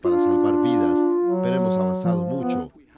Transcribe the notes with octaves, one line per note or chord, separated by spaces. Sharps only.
D4 F4
F#3
F3
B3